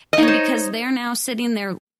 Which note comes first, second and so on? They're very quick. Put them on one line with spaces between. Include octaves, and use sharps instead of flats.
D#5 D#4 C#5 C5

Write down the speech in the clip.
And because they're now sitting there